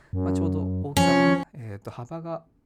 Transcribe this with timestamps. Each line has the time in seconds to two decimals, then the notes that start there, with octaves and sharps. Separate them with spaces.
0.13 F#2
0.97 F3 C#4